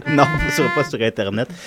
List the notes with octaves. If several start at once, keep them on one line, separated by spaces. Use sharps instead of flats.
D4
F4
D4
F4